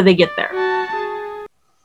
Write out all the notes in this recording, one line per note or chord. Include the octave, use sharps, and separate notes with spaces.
D5
F#4 A5
G#4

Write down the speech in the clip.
they get there